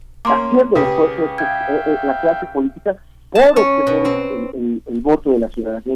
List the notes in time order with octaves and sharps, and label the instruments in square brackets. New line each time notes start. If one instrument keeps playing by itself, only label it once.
[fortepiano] A#3 C#4 [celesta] C6 D6
[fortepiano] C#2 G4 G#4 [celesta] B4
[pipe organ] E5 F5 G5 [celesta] G#6
[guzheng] A5
C#4
B2
C4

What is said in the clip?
haciendo el esfuerzo estos, eh, eh, la clase política por obtener el, el- el- el voto de la ciudadanía.